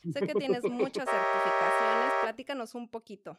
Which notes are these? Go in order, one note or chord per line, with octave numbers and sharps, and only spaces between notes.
G4 A#4 C#5 D#5 E5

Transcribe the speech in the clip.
Sé que tienes muchas certificaciones. Platícanos un poquito